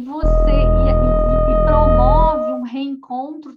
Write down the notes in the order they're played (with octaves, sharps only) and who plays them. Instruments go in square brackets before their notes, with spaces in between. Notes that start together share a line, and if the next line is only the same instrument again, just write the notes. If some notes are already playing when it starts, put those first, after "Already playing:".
[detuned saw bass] E1 [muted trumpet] D#5